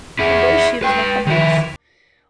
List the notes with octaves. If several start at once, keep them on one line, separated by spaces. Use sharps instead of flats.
E4 G#4
B4 G5
D#3 E4